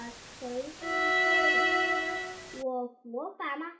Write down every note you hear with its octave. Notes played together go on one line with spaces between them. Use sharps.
F#4 E5